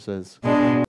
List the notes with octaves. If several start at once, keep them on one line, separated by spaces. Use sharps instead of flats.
B2 G#3 D4